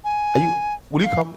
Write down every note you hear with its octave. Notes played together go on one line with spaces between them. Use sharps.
G#5
F5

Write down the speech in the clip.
Are you? Will you come?